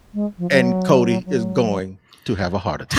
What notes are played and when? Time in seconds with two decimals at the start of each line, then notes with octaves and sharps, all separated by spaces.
0.14 G#3
0.38 F3
0.50 F#3
1.26 F#3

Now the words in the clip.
and Cody is going to have a heart attack.